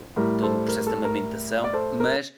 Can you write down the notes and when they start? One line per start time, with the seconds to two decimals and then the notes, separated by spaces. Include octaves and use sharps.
0.16 A2 G3 A#4
0.42 A4 C5
0.68 A#4
0.87 A4
1.05 A#4
1.64 D5
1.73 A4 C5
2.00 A#4